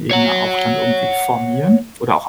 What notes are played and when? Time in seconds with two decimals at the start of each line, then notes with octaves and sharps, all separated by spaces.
0.11 C#5 F#5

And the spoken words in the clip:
Ebene auch dann irgendwie formieren oder auch